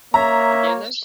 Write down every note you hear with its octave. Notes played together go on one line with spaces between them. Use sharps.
A#3 C#5 E5 A#5